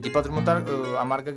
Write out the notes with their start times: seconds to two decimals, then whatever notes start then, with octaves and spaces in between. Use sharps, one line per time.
0.03 C4 G#4 F6 C7
0.19 C2 G#2
0.36 A#2 F3 A#3 D#4
0.66 A#3 C#4 D#4 F4
0.83 G#4 B4 C#5 F6
1.07 C#7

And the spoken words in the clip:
ti podes montar uh, a marca